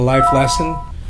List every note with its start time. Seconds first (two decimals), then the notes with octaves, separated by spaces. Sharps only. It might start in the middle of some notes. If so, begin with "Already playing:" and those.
0.13 E6
0.20 F5
0.27 B5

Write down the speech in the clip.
life lesson,